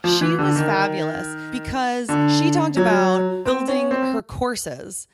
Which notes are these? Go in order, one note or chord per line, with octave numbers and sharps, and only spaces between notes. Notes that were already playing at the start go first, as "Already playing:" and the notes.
F3
E3
D3
D#3
D3
F#3
C4
C#4
C4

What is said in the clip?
She was fabulous because she talked about building her courses.